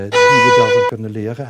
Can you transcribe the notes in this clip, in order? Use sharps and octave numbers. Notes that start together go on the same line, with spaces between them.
B4